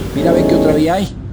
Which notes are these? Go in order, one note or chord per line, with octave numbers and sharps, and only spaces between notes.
E2 G3 A3 C#4 D#4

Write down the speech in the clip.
Mira, ve qué otra vía hay.